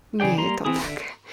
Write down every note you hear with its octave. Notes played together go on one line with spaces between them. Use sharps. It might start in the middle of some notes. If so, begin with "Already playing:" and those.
C#3 E3 G#4 D5 G5
G3 A#3 A#5 C6
E3 C4 E4 G#4 D#6
D3 E5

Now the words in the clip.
Nie je to tak.